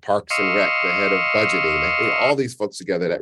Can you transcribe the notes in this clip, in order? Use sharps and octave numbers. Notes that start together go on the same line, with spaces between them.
D#5 F5 C6 C#6 E6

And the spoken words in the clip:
parks and rec, the head of budgeting, the, you know, all these folks together that